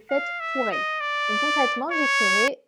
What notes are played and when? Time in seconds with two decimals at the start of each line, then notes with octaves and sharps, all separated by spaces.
0.10 F5
0.40 E5
0.71 D#5
1.00 D5
1.91 C#5